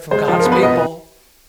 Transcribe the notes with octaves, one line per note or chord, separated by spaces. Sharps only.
G#3 C5
F3
A#4
B3
B4
B2 D#5